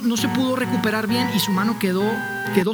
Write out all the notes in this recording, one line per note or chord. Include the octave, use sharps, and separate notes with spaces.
A2 F#3 A#3
A2 F#3 A#3
A2 F#3 A#3 A#4
B4
A#4
B2 G#3
B2 G#3 G4
B2 G#3 A#4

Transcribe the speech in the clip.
no se pudo recuperar bien y su mano quedó, quedó,